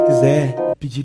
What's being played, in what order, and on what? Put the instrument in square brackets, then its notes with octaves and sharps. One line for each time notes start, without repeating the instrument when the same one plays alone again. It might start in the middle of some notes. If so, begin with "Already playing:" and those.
Already playing: [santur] D#4 F#4 A#4 D#5 [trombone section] F4
[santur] F3 B3 D#4